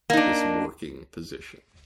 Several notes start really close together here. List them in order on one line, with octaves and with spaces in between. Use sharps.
A#3 D#4 D4